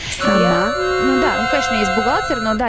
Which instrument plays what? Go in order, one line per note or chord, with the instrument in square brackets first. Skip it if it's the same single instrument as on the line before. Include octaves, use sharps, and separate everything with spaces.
[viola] C#5 D5 [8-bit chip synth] E6 F#6
[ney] F#4 [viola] C5 F5
[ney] F#5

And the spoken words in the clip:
Сама? я- Ну да, ну, конечно, у меня есть бухгалтер, но да,